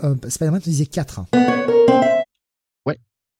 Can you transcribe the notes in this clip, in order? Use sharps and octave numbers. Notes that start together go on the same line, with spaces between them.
B3
C#5
A#4
C4
E5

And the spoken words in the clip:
Euh, Spider-Man nous disait quatre. Ouais,